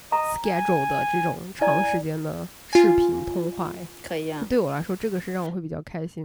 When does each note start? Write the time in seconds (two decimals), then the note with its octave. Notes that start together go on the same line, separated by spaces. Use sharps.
0.12 D#5 A#5
0.45 G#5
1.61 E4 D5 G#5 A#5
2.73 F4 G#5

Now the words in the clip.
Schedule 的这种长时间的视频通话，哎，可以啊。对我来说，这个是让我会比较开心。